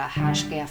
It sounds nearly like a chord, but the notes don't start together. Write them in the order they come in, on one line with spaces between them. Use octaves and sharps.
D3 F3 G3